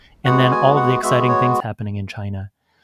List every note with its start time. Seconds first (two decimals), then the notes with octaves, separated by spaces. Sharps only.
0.25 G#3 B3 F#4 F#5
0.52 G#5
0.76 F#5
1.03 G#3 B3 F#4 E5
1.28 C#5